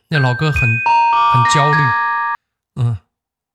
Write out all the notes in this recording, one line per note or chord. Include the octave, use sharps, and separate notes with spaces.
G6
D#7
A#5
D6
A#6
G#6